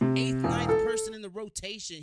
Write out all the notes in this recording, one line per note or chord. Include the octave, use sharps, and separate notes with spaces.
C3
E1
A4